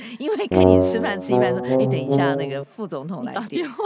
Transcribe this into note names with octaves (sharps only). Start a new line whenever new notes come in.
F#2
B2
C3
C#3